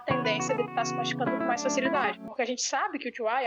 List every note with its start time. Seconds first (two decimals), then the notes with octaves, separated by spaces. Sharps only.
0.10 C#3 E3 B3 C#5
0.25 B4
0.40 F#4
0.49 A4
0.58 G#4
0.68 F#4
1.26 F#3 A3 C#4 E4
1.40 E4
1.55 D4
1.85 E4
1.94 F#4
2.04 G#4